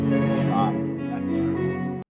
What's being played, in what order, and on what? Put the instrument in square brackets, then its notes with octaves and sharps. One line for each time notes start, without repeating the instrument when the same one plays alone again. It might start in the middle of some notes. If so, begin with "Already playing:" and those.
Already playing: [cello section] F#2 C#3 E3 A3
C#5
E4
F#2 C#3 F#3 B3 C#4
E4
F#4